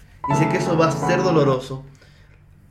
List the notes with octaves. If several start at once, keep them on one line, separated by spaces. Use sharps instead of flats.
B5
F#2 C#3 E3 A3 E5 A5
E2 C#3 A3
E2 C#3 A3 F#5 B5